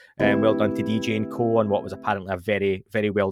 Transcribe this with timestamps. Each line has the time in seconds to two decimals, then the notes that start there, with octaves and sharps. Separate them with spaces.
0.19 D3 A3 C4 E4 G4 B4